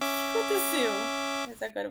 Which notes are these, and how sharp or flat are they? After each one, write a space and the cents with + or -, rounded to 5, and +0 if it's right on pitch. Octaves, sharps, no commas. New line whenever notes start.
C#4 +0 E5 +0 D6 +0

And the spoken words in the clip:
que, que aconteceu? Mas agora